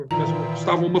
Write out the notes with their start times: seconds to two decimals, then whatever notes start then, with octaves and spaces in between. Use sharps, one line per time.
0.11 A#2 D#3 E3 E4 F4 G5 A#5